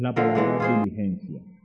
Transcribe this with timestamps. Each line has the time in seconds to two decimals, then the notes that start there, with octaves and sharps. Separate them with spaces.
0.16 D3 F3 A#4
0.35 E3 G#3 D4
0.60 F4 G#4 C5